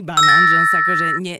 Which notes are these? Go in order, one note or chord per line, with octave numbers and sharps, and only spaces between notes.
E6
A#6
A6